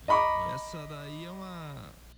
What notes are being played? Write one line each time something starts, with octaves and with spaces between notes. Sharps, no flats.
D#5 A#5 B5 C#6 D6